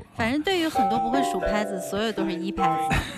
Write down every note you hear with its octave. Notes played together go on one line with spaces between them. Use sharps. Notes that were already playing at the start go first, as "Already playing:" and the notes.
A#4 C#5 G5
D4 F#4 G4 F5
B4 C5 D5 E5
E4
A#4 G5 C6